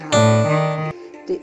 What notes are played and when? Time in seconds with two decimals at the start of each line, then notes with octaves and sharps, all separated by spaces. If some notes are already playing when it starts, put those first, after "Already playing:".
0.13 A2 D4
0.48 D#3